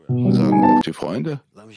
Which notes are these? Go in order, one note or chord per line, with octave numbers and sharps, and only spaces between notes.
B2
G3
D#4
G#5
B3
A5